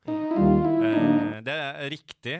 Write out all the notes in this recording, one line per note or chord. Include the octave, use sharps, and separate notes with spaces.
D#4
E4
D#2 D#3 G3 F4
E4
D3 F#3 A#3 D4 D#4